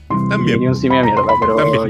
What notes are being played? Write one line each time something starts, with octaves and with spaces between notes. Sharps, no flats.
C3 E3 G3 C6
B5
A#5
C6
B5
C6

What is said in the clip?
Y También. eres un simio de mierda, pero También.